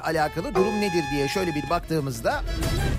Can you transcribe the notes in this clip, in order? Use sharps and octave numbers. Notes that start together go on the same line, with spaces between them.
A4
B2 F4 G#5 A6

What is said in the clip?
alakalı durum nedir diye şöyle bir baktığımızda